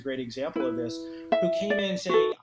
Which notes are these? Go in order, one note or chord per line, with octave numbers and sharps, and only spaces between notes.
E4 B4
E5
D5
F#4 A4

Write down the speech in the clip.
great example of this, who came in saying,